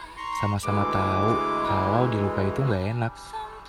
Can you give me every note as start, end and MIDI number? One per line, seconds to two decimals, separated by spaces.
0.17 0.54 82
0.17 0.54 84
0.17 0.54 85
0.64 2.70 38
0.64 2.70 52
0.64 2.70 56
0.64 2.18 86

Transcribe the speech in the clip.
sama-sama tahu kalau diluka itu nggak enak.